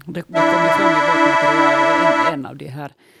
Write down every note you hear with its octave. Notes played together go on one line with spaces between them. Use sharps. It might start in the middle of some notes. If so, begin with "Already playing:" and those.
D4 E4 E5